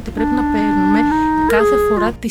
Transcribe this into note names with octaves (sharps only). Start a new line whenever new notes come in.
D4
D#4
A#4
G#4
F4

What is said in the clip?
ότι πρέπει να παίρνουμε κάθε φορά τη